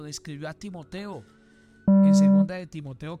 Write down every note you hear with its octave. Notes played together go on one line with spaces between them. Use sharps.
G3